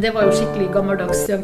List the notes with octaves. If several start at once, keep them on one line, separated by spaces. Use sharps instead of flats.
D2 D3 D5
D3 C5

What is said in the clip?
det var jo skikkelig gammeldags, Jan